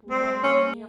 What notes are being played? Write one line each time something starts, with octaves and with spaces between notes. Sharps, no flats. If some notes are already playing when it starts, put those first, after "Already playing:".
C4
C#4